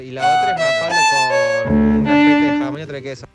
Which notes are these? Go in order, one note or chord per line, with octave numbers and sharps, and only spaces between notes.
F#5
E5
A5
C#5
D2
D4